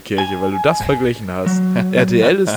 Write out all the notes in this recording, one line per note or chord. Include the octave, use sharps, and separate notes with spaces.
G#5
F#3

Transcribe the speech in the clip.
Kirche, weil du das verglichen hast. RTL ist